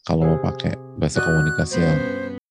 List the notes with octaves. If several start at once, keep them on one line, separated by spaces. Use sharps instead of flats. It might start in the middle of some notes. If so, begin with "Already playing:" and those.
C3 G#4
F#4 D5 D#5 F#6
G2 B3 C#4 C5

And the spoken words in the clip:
kalau mau pakai bahasa komunikasi yang